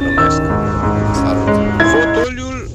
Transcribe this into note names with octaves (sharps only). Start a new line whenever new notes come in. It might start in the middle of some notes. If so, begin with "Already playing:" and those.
Already playing: C#4 A6
D#3 E6
G#2
G#2
C#4
G#3
E4 G#6